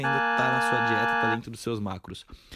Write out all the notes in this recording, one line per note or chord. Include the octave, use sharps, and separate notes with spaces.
A#3 G#5 A5 F#6